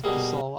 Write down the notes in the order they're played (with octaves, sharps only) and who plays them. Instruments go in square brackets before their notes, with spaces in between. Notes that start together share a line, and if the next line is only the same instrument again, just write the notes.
[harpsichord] B2 G3 A#3 G#4